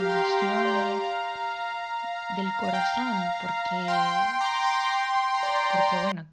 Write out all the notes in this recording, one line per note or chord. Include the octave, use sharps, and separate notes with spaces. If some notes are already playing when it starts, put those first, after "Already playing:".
Already playing: G4 F5 A#5
G5 C6
F5 A#5
G5 C6
G5 C6
D5 G5
F5 A#5
F5
G5
F5 A#5
G5 C6
A#5 D6
D6
G5 C6
A#5
D5 G5